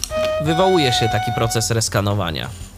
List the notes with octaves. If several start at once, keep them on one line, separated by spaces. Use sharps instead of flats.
D#5
F#5